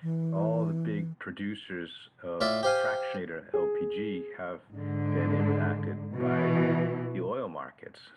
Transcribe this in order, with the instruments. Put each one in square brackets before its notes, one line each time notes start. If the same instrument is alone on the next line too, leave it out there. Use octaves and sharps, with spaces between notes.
[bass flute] E3
[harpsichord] A2 F4 D5 E5
G4 C5 F5 G#5
[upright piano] G#4
[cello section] G#2 D3
B2 E3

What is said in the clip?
all the big producers of fractionator LPG have been impacted by the oil markets.